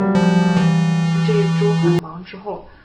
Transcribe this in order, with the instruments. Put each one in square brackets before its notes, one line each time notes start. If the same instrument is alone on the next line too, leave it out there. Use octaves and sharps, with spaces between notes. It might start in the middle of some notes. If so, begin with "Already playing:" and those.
Already playing: [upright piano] F#3 G3 A#3
[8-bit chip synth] F3
E3
[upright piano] F3